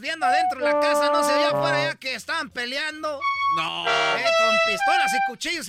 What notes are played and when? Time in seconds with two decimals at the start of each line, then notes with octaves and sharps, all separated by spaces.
0.22 F#5
0.61 D4 D5
1.51 C#3
3.21 C#6
3.85 G4 A#4 C#5 E5 F5
4.25 E5
4.80 G5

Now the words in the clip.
viendo adentro de la casa, no se oía afuera ya que estaban peleando. No. Eh, con pistolas y cuchillos